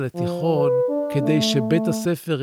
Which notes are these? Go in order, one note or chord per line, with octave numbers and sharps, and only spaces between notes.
F3
B4
D4
A3
A3